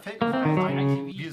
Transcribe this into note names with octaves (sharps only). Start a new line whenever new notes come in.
A#3
C4
D#3
F#3
C#3